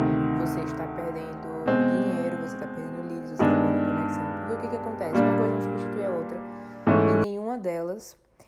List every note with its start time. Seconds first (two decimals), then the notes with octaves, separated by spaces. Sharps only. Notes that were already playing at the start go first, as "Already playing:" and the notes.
Already playing: D2 C3 D#3
1.66 B2 G#3 C4
3.39 G2 D#3 G#3 B3 D4
5.13 A#2 G3 A#3 D4
6.87 G#2 E3 A3 C#4